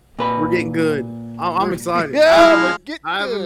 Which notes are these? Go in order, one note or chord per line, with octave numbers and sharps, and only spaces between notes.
A#2 B4 B5
F3 G#3 E4 F5